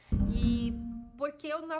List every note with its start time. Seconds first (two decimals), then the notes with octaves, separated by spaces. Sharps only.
0.12 F#3
0.20 G3
0.27 G#3
0.35 F4
0.42 A#3